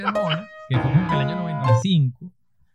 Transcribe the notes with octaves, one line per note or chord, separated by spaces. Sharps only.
D#5
A1 D#2
G#3 F4 B5
C5 A5 C6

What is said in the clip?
a Arjona, que fue como en el año 95,